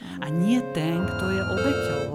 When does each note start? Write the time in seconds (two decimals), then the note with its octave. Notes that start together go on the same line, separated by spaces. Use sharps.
0.20 C#3 C5
0.93 E2 G#2 F6
1.57 A#2 A4 C5